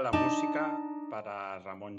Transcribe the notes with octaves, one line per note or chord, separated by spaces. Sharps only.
D4 D#4 A5